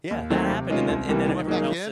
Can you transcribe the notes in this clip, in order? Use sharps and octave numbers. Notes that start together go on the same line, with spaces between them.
D#2
D#3 F#3 A3 C4
C3
D#3 G#3 C#4 F4
C2
C3 E3 G3 A#3
D#3
F#3 A#3 D#4 G#4